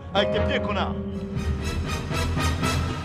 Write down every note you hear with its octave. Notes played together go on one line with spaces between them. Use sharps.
G3 G#3 C5 D#5